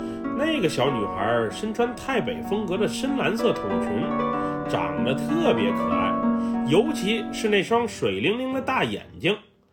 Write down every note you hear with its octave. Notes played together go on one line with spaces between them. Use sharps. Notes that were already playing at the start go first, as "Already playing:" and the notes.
Already playing: A#2 E4 G4
C#4
E4
F#3 A#4 C#5
E4
F#3
F#3
A#3
F#3
A#3
F#3
E4 B4 D5
B4 D5
A#3 G4 B4
G4
D3 D5
C#5
B4 D5
D3
D3
A#3
E3
A#4
A#3 B4
C#5
D5
C#4 C#5 E5
A#3
F#3
E4
E4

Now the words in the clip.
那个小女孩身穿太北风格的深蓝色筒裙，长得特别可爱，尤其是那双水灵灵的大眼睛。